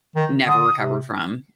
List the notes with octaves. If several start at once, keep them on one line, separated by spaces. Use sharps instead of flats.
D#3
D3 D#6
C3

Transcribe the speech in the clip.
never recovered from.